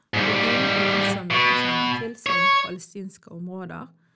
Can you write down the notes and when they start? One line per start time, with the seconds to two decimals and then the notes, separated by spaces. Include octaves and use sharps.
0.14 G#2 G3
1.31 B2
2.26 C#5